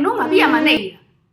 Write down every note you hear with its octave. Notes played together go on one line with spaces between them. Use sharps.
D#4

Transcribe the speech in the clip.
non había maneira.